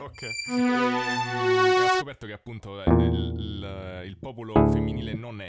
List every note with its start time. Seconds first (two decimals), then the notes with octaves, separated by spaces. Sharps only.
0.13 D7
0.47 B3
0.89 A5
1.24 F#4
2.87 E2 A#2
4.56 D2 A2 E4 G#4 A4